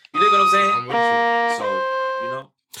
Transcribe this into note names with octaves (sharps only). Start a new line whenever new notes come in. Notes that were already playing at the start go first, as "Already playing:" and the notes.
D#6
A#3
C5